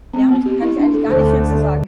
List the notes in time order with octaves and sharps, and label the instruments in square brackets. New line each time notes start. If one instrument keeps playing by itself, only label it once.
[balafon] C4
B3
G4
E4
D4
A4
[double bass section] D2 D3 A3 [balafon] C5
[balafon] D5